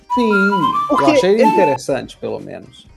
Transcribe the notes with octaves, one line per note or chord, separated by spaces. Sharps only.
B5
F6
B5
C6
D6
C6
B5
A5